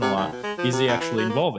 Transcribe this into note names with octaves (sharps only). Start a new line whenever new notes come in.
C3
D#2
B2
G#3
F3
C3
F2
E3
F#3
A#3